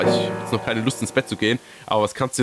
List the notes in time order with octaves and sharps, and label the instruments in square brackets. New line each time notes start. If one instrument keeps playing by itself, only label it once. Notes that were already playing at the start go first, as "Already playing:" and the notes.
[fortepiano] A1 F#3 A#3 D5